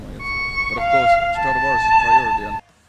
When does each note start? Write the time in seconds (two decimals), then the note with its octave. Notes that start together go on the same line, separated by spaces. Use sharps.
0.22 C#6
0.80 F5
1.37 A5